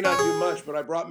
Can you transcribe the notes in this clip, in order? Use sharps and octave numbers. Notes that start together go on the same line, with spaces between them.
C#4
C#5
G#4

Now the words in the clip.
not do much, but I brought